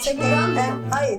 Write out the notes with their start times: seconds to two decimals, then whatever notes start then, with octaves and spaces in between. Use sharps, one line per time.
0.17 A#2 A4
0.82 A2